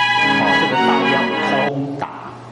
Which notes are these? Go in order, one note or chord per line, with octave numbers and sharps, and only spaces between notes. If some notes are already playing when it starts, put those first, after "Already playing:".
Already playing: G#5 B5
D#3 G#3 C#4
G#5 B5
F#3 A#3 C#4 F#5 A#5
G#5 B5
D#3 G#3 C#4 G#5 B5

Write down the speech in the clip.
哦，这个道要通达。